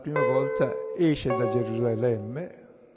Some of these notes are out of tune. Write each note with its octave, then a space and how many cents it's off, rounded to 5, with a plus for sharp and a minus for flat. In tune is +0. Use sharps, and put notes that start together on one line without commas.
A4 +0 C5 -40
G4 -45 C#5 +0 F#5 +40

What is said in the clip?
prima volta esce da Gerusalemme